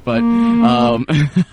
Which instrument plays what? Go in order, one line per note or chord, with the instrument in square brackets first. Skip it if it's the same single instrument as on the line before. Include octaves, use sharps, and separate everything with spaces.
[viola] A#3